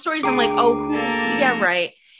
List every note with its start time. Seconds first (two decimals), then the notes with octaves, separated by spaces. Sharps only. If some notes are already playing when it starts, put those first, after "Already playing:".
0.23 D2 G#4 G5 A#5 D6
0.90 A#3 A4
1.23 F1